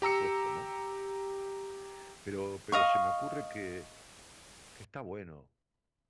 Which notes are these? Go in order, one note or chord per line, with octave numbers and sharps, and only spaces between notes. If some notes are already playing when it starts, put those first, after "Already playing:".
G4 A#5 E6 C#7
D#5 F5 C#6